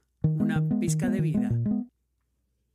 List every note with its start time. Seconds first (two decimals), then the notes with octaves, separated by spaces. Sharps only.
0.24 D#3
0.40 G#3 B3
0.56 D#3
0.71 G#3 B3
0.87 D#3
1.03 G#3 B3
1.19 D#3
1.34 G#3 B3
1.50 A#2
1.65 G#3
1.71 B3